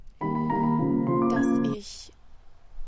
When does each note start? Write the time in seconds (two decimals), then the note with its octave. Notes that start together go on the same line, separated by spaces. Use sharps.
0.21 D#3 G3 A#3 B5
0.35 B5
0.50 D#3 G3 A#3 A#5
0.64 B5
0.79 C#3 F3 A#3
1.07 C#3 F3 A#3 C6
1.22 D6
1.36 C#3 F3 A#3 G#6